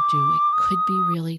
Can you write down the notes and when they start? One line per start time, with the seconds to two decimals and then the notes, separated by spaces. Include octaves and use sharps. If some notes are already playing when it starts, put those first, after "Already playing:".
Already playing: D6
0.53 D#6